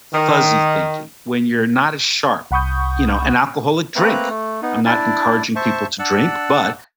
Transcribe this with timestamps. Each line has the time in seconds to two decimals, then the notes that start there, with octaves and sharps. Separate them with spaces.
0.13 D#3
2.51 C2 F#5 B5 C#6 D#6 G6
3.96 A3 A#3 C4 B4 A#5 F#6
4.30 A3
4.62 B3 D#4
4.85 D4 E4 D5
5.56 C5 E5 A5 C#6
5.99 D4 D5 F#5 E6 F#6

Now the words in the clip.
fuzzy thinking when you're not as sharp you know an alcoholic drink. I'm not encouraging people to drink but